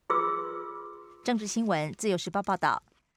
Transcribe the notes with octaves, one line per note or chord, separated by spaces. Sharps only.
F4 G#4 B4 C6 D6 E6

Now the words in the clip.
政治新闻，自由时报报道，